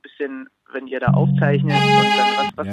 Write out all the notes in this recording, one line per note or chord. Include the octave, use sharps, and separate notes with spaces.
C#3 F#3
G#3 G#4 G#5